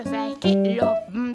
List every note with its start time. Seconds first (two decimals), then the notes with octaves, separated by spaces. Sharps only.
0.05 C#4
0.44 G3
0.82 E5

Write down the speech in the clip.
o sea, es que los mm,